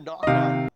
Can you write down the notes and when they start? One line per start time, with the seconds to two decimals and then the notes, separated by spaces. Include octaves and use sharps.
0.23 D#5
0.27 C3 D#3 F5